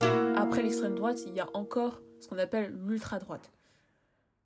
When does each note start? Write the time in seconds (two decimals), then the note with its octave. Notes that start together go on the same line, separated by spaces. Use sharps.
0.01 A#3 E4 F#4